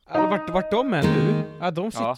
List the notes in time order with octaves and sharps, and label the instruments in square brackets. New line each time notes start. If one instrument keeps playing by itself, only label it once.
[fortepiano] D#4 A#5
[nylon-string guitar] D#3 G#3 A#3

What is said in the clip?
Alltså, vart, vart de är nu? Ja, de sitter ja.